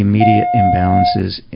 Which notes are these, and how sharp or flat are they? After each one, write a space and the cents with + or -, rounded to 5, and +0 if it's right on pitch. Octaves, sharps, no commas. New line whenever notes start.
F5 +35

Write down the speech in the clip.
immediate imbalances